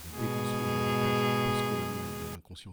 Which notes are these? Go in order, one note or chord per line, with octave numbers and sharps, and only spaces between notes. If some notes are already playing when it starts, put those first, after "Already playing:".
G#2 B2 G#4